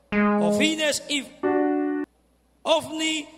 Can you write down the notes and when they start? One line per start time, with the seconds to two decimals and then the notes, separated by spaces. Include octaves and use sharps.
0.12 G#3
1.43 D4 F#4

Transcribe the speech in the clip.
Ofines y Ofni